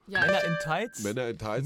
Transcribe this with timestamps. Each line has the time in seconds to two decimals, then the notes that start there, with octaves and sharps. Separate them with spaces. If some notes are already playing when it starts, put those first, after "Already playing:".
0.15 G#6
0.22 G6
0.29 D5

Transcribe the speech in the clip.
Ja, Männer in Tights? Männer in Tights.